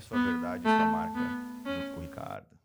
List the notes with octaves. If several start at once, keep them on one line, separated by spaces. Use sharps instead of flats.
B3
A3
B3
C#4